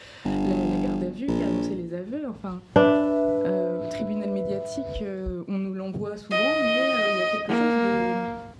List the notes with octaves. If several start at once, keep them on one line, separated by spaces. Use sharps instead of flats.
G1
A#1
D4 B4 E5
D#5
A#3